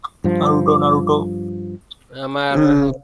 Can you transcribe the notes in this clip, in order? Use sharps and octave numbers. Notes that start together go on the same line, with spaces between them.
G2 F3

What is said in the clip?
নারুটো নারুটো আমার।